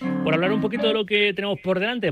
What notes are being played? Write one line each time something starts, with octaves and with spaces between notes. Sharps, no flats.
D3 F#3 C4
D#3 C4 D#4 D#5
G#3 C#4 D5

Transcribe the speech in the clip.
por hablar un poquito de lo que tenemos por delante.